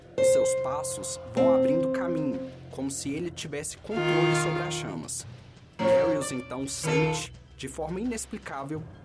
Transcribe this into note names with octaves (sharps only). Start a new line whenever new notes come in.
C5
C4
D#3 F4
F3 C#4
D5
D#3 F4 A4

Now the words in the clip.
e seus passos vão abrindo caminho, como se ele tivesse controle sobre as chamas. Marius então sente, de forma inexplicável,